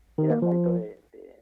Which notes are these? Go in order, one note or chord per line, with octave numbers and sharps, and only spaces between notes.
D#3
A#3
F3